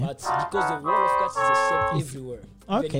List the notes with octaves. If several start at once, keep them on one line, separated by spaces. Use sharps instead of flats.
G3 A3 D#4 F4 F#4
C#4 D#4 E4 B4 F#5 A5
G4 C5 D5 B5 C#6 D#6
C4 A4 C#5